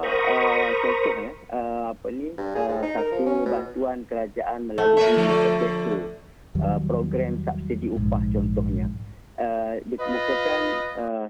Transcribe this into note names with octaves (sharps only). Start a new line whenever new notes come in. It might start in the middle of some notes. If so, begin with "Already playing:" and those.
A#4 C5 A#5 B5 C#6 D#6
G2
G#4
G#2
D#4
A#4
F3
C#4
B2
A3
A3 A#4 C#5 E5
D3 F3 A3
E2 D#3 F#3 G3
A#1 G#2
F4 B4 D#5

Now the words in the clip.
uh, contoh ya uh, apa ni uh, satu bantuan kerajaan melalui Perkeso uh, program subsidi upah contohnya. Hmm. Uh, dikemukakan uh,